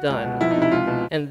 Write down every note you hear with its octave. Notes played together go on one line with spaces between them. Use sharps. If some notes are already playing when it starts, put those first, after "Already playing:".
Already playing: F#4
C#2
B2
F3 E4
D#4
C3
E4
C#2 F4
B2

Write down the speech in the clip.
done, and